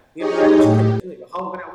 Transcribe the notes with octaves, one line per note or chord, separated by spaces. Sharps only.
D#4 G4 G#4 C#5 D#5
A2 G4